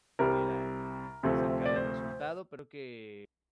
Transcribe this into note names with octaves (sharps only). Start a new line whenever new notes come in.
C2 C3 G3 A#4
D2 C3 F3 A3 C4
D5
C5